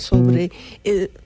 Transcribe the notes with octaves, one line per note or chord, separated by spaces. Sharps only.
B2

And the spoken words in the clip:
sobre eh,